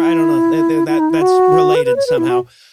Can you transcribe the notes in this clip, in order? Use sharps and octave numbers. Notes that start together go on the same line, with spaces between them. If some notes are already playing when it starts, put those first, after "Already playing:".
Already playing: E4
E4
D#4
E4
F#4
B4
B4
C#5
B4
E4
F#4